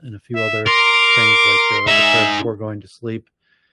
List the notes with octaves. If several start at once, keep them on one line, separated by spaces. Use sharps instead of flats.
E5
A#4 C6 D6
D#4 G#4 E5